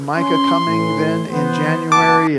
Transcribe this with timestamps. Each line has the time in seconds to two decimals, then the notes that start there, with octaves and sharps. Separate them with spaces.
0.16 C#4 C6
0.66 A2 E3
1.29 E3 B3 C5
1.92 F#1 F#5 A5 D6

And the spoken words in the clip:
Micah coming then in January,